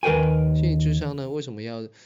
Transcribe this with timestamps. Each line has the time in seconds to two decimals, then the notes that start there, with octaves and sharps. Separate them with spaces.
0.03 D#2 A#4 B4 G5 G#5